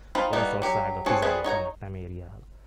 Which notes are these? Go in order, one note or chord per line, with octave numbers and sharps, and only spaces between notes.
C4 D#4 F4 B5
G3 A#3 B3 D#4 E4
F#3 G4
C4 F#4 G#4 A4 C#5
B3 C4 G#4 D5 E5
D#4 C#5 G5 A#5